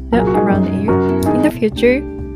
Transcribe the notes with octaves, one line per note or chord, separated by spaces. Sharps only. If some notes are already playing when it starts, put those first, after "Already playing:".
A#2 F#3 A#4
G#4
F#4
D#4 G#4
F#2 F#3
F#2 F#3 F#4 A#4
D#3 G#3 D#4 G#4